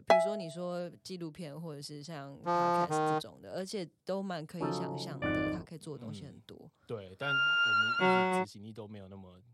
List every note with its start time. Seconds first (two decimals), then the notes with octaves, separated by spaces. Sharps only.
0.10 E5 G#5
2.46 F3
2.89 D#3
4.60 C#3 F3 F#3 C#4 D#4 A4
5.22 G#1 F2 D#4 D5 F#5
7.24 F6
8.00 F#3